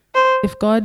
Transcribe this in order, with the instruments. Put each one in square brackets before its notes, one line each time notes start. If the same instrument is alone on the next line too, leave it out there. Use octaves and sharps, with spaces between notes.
[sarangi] C5